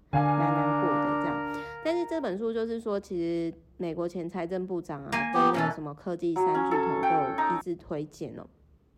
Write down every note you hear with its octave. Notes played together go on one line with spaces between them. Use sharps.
D3 D4 A#4 F5 G#5
A#3 G#5
B3 G4
B2 E3 C#4 A4
F#3
C#4
A4
G5
D#4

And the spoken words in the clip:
蛮难过的这样。但是这本书就是说，其实美国前财政部长啊，跟那个什么科技三巨头都一致推荐哦。